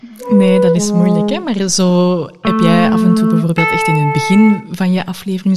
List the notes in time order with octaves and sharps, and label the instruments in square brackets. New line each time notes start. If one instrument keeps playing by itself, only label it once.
[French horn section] B4
G#3
[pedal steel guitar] A3
A4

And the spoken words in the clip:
Nee, dat is moeilijk. Hè? Maar zo heb jij af en toe bijvoorbeeld echt in het begin van je aflevering